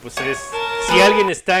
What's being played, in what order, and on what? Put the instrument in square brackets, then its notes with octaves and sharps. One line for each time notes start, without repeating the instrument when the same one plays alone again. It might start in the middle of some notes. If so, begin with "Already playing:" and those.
[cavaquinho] C#5 C#6
[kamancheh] A#4 A5
[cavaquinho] B4 G#5 D#6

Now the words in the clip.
pues es. Si alguien está